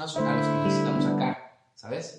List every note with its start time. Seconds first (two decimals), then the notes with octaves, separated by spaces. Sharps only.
0.16 D3 A3 E4 C5 E5
0.65 G3
0.96 B3 D4